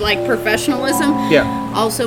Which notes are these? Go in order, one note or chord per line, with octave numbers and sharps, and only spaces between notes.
F4 D5 D#5 G5
D#4 F#4 C#5 G5 G#5
A3 C#4 C5 F#5 G5 B5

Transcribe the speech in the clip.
like professionalism. Yeah. Also,